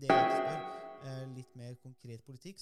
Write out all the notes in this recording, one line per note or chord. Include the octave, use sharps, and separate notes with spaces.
F#4 G#4 E5 G5